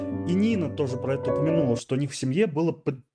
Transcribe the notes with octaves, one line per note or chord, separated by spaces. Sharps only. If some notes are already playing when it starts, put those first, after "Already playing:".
Already playing: G2 C#4 D4 D5
G2
G2
C#3 B4
B4
B4
D2 C#4 C#5
D4 D5